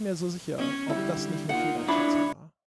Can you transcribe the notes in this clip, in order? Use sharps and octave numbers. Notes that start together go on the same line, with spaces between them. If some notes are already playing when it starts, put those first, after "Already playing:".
C#4
D3 G3 E4
A#3 D#4 F4 F#5
D4 E4 C#5 D5 B5